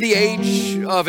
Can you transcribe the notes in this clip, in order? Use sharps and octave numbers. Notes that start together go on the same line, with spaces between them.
F#3 A3
G3 A#3
G3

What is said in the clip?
the age of